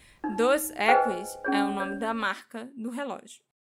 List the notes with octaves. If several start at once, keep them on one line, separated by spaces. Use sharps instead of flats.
D#4
G#4 B4 C5 D#5 G5 G#5
C#4 G#4 C#5
C#5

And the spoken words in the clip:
Dos Equis é o nome da marca do relógio.